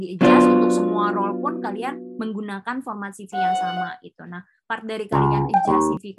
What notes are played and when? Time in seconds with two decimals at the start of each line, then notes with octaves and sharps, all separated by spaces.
0.21 F#3 B3 D4 F4 C5
3.35 F#5
5.12 C#2
5.54 G5
5.68 D#2